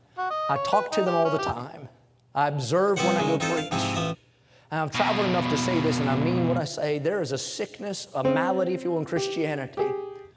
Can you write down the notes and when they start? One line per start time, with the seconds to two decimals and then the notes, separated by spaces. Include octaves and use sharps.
0.18 F#4
0.30 D#5
0.55 C#5
0.72 B4
0.92 D#4
1.06 G4
1.25 C#4
1.39 G4
2.96 G3 B3 C4 G4 C5 F#5
3.18 A#2 C#3 G#3
3.40 C4 D#4 F4 A4 C5
3.57 F5
3.71 G#2 C3 F3 C4 E4
3.95 A1 F3 E5 D#6
4.95 F2 B2
8.25 C4
9.16 G4
9.77 G4 G#4